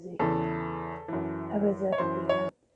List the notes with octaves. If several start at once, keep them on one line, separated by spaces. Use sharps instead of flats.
E2 C#3 E3 A4
F#2 E3
C#5
F#2 E3 C5
C#5